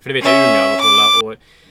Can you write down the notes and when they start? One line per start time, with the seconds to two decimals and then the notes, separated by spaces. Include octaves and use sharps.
0.21 C#4 E5
0.81 D6